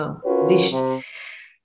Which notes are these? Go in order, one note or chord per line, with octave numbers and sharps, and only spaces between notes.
C#4 F4 F#4 A#4 B4 C#5
C3